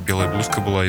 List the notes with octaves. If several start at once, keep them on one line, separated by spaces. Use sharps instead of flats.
D#2 D3 F3 D#5
F5
G5